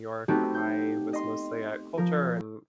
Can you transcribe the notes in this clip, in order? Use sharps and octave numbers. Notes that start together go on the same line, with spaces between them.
A3 B3 C4 D#4 F#4 G4
G6
D#5 C6
F3 A#4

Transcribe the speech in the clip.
York, I was mostly at culture and